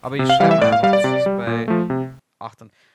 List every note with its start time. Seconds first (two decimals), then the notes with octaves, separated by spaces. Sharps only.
0.19 C3
0.29 F5
0.40 E3 G3 F5
0.51 E5
0.62 A2 D5
0.72 F5
0.83 G3 F5
0.93 D5
1.04 C3
1.26 G3
1.47 A#2
1.68 F3 A3
1.90 C3